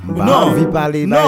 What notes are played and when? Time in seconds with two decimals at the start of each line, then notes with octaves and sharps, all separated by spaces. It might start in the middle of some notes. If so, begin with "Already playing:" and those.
0.09 E3
0.16 F3
0.30 F#3
0.45 D#3 G3 B3